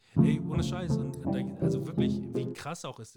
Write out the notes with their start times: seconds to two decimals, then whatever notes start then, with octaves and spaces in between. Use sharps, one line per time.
0.16 D#2 C#3 F3 A3
0.52 E2 C#3 F3 A3
0.89 E2 C#3 F3 A3
1.25 F#2 C#3 E3 G3
1.62 F#2 C#3 E3 G3
1.97 F2 C3 F3 G#3
2.35 C3 F3 G#3